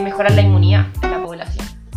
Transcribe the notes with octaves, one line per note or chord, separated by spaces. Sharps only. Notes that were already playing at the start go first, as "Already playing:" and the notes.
Already playing: G4
G2
F#4